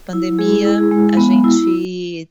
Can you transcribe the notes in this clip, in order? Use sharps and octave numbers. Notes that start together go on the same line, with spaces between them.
E4
G#3 G#4
E4
G#4
G#3
B3
E4